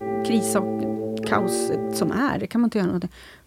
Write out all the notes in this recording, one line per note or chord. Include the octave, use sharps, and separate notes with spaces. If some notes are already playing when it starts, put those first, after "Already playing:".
Already playing: A2 G4
A2
G#4
A#2 G4
A2